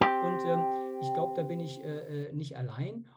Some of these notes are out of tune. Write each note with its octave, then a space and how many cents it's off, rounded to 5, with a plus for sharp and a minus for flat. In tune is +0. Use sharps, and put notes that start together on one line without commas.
C4 +0 G4 +0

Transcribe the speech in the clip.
Und ähm, ich glaube, da bin ich äh, nicht allein.